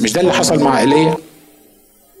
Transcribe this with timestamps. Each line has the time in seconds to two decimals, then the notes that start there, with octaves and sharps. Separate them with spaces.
0.25 B2 B3 C#5
0.60 G#4 B4 A#5
0.90 A#3 D#4 F4 A5 A#5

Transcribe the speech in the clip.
مش ده اللي حصل مع إيليا؟